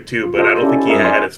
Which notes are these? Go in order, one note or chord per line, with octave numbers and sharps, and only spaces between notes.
F4
F4 G4 A4 C5 D#5
C#4 D#4 E4 G4 A4 D5
D#4 F4 G#4 A#4 D#5 E5
D#4 D5 D#5 G#5 C6